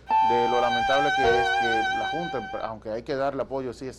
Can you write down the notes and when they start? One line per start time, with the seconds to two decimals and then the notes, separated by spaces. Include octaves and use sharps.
0.10 G5 A5
1.23 F#4 A#4 F5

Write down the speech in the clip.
de lo lamentable que es que la Junta, aunque hay que darle apoyo, sí es